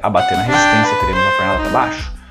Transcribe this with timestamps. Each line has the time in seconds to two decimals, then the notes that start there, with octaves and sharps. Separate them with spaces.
0.17 F#5
0.48 D4 G5
0.86 B4
1.15 C5
1.57 D#4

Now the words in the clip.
a bater na resistência, teremos uma pernada para baixo.